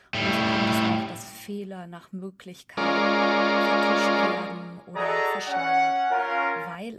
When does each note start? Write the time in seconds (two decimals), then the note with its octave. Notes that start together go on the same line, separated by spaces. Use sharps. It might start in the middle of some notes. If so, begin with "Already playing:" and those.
0.14 A2 G3
2.77 G#3 C#4 F4 A#4 D5
4.95 F#4 G#4 A4 D5 D#5 A#5
5.48 C#4 F#5
6.11 C#4 F4 A#4